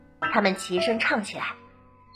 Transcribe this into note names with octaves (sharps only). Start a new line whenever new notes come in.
E6 G6 A6 B6 E7 F7
E5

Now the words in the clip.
他们齐声唱起来